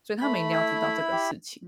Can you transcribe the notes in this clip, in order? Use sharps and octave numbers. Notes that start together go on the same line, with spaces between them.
A3 B5
E4
E4
G4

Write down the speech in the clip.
所以他们一定要知道这个事情。